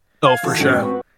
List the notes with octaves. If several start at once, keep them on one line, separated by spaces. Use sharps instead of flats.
F5 G#6
D#3 E3 F4 F#4 A4 A5
A2 G#3 C#4 F#4 G5
C4 F#4 B4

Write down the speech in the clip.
Oh, for So, sure.